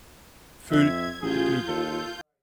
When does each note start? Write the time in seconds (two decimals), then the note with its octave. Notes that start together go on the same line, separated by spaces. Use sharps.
0.71 F2 E5 G#6
1.22 A1 F4 G#4 G6
1.68 D#2 A4